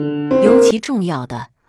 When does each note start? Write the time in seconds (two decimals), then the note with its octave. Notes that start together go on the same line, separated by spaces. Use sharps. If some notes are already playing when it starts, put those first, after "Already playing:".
Already playing: D3
0.31 C4
0.45 A#3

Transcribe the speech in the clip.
尤其重要的，